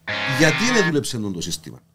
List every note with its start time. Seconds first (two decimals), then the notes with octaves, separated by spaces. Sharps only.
0.10 G#2 C#4
0.43 C3 F4
0.68 D#3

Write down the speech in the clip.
γιατί δεν δούλεψε το σύστημα.